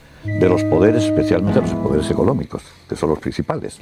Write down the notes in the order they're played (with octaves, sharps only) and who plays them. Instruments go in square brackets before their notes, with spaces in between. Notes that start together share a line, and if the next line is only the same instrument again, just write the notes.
[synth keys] G#2 B6 [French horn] D#4
[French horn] E3 [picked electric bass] F3 G#3 B3